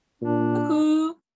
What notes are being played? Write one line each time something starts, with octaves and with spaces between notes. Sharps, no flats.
A#2 D4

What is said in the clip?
Coucou.